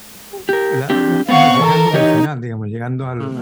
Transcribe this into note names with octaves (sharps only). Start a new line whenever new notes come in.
G4 A#4
C4 D4 G4
B3 C4 F5 F#5 C#6
E3 A4 A#4
E3 D#4 G4 C#5